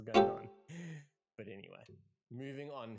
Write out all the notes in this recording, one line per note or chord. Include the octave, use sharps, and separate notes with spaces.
C#4 F4 G4 A4